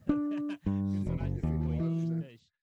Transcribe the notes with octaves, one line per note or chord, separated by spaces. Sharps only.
D4
G2
E1
F#1
D#2
E3